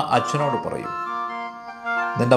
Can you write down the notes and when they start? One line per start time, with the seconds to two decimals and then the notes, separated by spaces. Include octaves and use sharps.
0.12 E6
0.16 F4 D6
0.38 A#3 A#5
0.61 A#3
0.83 F4 E6
1.06 A#3 D6
1.28 A#3 C6
1.51 A#3
1.68 G5
1.73 A#3
1.85 F5
1.96 F4 A5
2.01 G5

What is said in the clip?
അച്ഛനോട് പറയും നിന്റെ